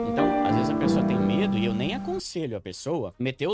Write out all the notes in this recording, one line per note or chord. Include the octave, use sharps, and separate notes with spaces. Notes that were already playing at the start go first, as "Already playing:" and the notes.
Already playing: A#3
D4 G4 D5
A2
E3 G3 A#3
G3